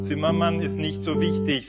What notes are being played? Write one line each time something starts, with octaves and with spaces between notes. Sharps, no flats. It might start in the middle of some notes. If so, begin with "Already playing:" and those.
Already playing: G2 G3
G2 G3
G2 G3 A4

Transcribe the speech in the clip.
Zimmermann ist nicht so wichtig,